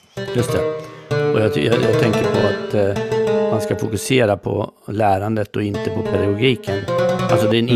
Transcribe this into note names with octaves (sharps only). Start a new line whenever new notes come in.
G3
G3
E3
D#3
D3
E3
A3
D#3
E3
A3
G#3
G3
A3
A3
G#3
A3
G#3
G3
F3
F#3
F#3
F#3
F3